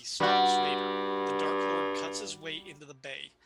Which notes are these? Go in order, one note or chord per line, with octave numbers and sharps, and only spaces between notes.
G2 G3 F#4